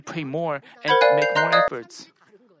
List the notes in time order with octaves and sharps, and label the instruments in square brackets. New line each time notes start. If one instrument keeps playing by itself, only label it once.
[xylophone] A#4 C5 F#5 B5 G#6
D5 F5 G#5 F#6
G6 C7 F7
D#5 A#5 C6 F#6 G6 C7
D5 D#5 F5 D#6 F#6 G#6